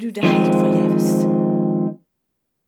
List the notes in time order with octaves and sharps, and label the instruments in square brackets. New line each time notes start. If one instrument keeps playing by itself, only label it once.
[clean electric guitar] D#3 F3 G#3 C4